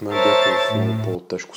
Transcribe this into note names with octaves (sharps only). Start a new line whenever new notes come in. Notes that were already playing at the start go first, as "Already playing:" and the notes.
A#4 C5 C#5 E5 A5 A6
A2